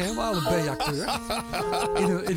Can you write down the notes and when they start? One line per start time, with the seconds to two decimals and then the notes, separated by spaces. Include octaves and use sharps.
0.06 D#4
0.45 A4 E5 A5
1.05 A#3
1.59 F3 G#4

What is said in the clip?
helemaal een B-acteur. in, een, in